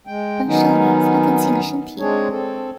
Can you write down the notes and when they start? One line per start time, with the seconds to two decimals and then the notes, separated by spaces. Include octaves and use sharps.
0.07 G#3 G5
0.47 D#3 F#3 B3 C#4 D#4
2.00 G#3 C4 D4 G#4 C#5
2.31 C4 A4